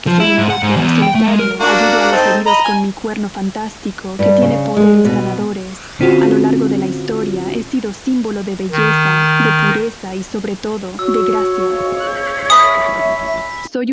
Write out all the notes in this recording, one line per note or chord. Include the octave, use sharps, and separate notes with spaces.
F3
E4
G#2
F#5
G#2
E2
G5
A3
G#3
A#4
A#3 D4 F#4
C4 D#4 A4
D#5 A#5 B5
G#5
G2
C#3
G#3
B2
A#2 D3 C4 C#4 F4 F#4
D#3
F#4 C#5 E6
E5 G#5 B5 D#6 B6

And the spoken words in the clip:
que soy un poco solitario, ayudo a los heridos con mi cuerno fantástico que tiene poderes sanadores. A lo largo de la historia he sido símbolo de belleza, de pureza y sobre todo de gracia. Soy